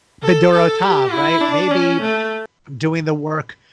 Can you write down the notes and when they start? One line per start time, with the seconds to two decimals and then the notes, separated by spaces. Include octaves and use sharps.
0.23 A4
0.52 A4
0.82 G4
1.12 E4
1.41 D4
1.71 C#4
2.01 A3